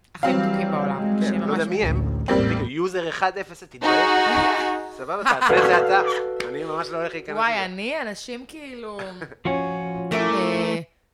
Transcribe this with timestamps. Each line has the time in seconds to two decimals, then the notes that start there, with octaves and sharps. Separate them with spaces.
0.23 E3 F#3 G3 C4 F5
0.95 G3 G#3
1.78 A1 D2
2.28 A1 E2 A2 G3 A#3 C4
3.81 D#4 F#4 G#4
5.49 F#4 A4 B4 D5 F5 F#5
9.45 F3 C#4 F4 F#4
10.12 A3 C#4 E4 A#4 E5 D6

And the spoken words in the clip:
הכי מתוקים בעולם. כן, לא יודע מי הם, כי זה בטיקטוק, user 1-0, תתבייש לך. סבבה, תעשה את זה אתה. אני ממש לא הולך להיכנס וואי, לזה. אני, אנשים כאילו... אה,